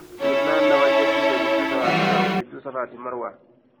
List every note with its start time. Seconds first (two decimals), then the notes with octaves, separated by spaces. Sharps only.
0.20 C#4 E4 A4 C#5
1.80 E3 F#3 G3 A3 F4 F#4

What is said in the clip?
هنان وان جتشوت جبدو صفات مروة جبدو صفات مروة